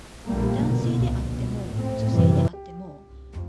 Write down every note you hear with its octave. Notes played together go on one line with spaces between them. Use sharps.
A#1 D3 G3 A3 A#3
B2 D3 A#3
A#1
B2
A2 C4
F#2 A2 C3 E3 G3